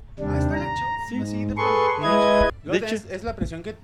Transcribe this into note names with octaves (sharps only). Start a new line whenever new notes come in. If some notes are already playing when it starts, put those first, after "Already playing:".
D#2 C3 G3 D4
A#5
G#2
G#4 A4 B4 C6 C#6
G#3 E4 B4 D#5 G#6